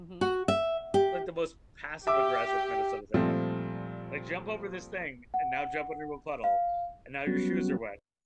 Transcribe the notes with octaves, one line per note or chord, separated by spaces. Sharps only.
F#4
E5
G4
G4 E5 D6 E6
A#2 F3 G3 A3 C4
F#5
F5
F#3 G3 B3 C#4 F#4